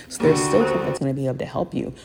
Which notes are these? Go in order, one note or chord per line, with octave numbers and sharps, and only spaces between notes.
D#2 D3 F#4
A4 C5 A#5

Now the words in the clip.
So there's still something that's going to be able to help you.